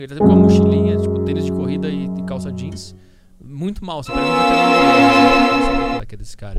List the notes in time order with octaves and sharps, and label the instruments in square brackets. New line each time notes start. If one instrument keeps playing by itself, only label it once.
[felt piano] F#2 G#3
[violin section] B3 C#4 F4 A#4 E6